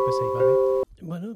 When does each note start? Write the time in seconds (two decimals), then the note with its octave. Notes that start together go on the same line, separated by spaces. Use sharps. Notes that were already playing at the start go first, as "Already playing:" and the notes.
Already playing: G4 C5 B5 C#6
0.40 G4 C5